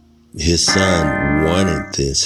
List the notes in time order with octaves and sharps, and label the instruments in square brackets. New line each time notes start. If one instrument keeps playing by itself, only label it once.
[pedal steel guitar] G3 D4 D#4 F4